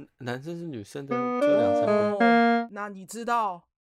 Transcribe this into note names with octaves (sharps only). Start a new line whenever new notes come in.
B3
D4
G#3
A#3